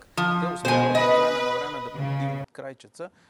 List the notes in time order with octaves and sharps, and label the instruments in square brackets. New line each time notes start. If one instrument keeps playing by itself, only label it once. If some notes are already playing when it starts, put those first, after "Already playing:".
[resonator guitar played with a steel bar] F3
[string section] B2 G#3 [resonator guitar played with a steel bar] C5 G#5
[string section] B4 [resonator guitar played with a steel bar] D#5
[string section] C#3